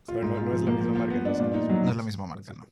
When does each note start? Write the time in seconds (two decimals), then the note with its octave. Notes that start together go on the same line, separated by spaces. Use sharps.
0.08 F4
0.22 G#2
0.37 F4
0.52 F3
0.67 A#3
0.81 F3
0.95 F3
1.10 B3
1.25 D4
1.40 A#2
1.54 D#4
1.69 F#3